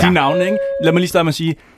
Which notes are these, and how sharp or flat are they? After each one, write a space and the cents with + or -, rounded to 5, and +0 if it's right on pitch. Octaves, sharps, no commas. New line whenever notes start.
C#5 -15